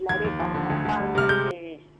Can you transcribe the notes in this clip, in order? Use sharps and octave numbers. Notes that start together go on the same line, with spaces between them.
D#2 G#6
D#2
F3
D3
D2
D2
G3
C3 F6
G#3 G6